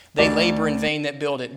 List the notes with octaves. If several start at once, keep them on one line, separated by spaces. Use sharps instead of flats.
D2 D5